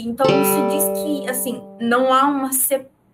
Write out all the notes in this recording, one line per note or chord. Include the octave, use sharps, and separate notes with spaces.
G3 A4